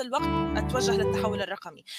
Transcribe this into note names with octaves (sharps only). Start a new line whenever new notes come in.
D2 D3 G3 E4
D2 D3 G3
E2 B2 G3 G4
A2 G3 B4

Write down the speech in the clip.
الوقت أتوجه للتحول الرقمي.